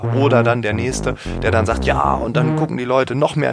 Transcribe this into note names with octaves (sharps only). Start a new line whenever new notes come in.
A#2
F#2
G#1
F1
F#2
C2
C2
D#3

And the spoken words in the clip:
Mhm. Oder dann der nächste, der dann sagt, ja, und dann gucken die Leute noch mehr